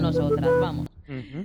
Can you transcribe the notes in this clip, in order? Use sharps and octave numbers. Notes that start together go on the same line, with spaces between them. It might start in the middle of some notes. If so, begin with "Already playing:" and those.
Already playing: E2 C3 E3 B3 D4
B4
A4
B4